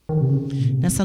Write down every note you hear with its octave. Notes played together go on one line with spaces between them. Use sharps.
D#3
C3
C#3
A#2
C3